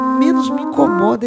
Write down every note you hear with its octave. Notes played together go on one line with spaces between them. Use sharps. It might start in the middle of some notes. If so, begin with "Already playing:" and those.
Already playing: C4
D4
D#4
D#4
F4